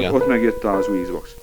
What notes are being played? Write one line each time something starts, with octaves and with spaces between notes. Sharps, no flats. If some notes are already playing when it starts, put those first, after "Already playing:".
B4
B4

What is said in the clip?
igen. ott megjött az új Xbox.